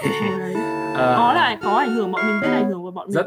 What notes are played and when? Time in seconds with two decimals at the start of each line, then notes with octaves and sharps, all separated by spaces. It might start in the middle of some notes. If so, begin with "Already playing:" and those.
0.01 D3 F#4 A4 A#5
0.55 D#2 E4 A5
1.61 F4 F#4 A4 F6
2.17 E4 C#6 F6 C7
2.42 D#3 B3 D#4 G4 C#5 F#5